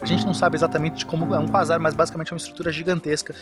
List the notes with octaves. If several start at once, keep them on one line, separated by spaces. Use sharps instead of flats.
A2
G#2 C3
A2 C#3